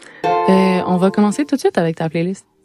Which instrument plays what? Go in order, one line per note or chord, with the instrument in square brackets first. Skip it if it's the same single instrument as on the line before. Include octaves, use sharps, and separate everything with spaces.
[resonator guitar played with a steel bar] F4 A4 C5